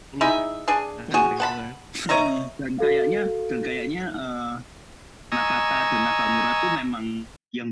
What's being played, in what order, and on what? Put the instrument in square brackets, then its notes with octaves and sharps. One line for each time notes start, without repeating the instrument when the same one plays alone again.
[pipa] D#4 E4 G#4 E5
D4 G#4
F#4 G#4
F#5 A5 B5
C#5 D#5 E5 A#5
[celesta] F#4 A4 F5
[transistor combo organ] D#5 G#5 A#5 C#6 E6